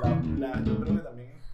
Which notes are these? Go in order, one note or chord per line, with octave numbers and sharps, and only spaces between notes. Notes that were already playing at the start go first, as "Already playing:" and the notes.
G2 C#3 E3 B3
F1 D#2
C#4
D2 A2
D2 G#2 B2 A3
E1 D2 G#2 G#3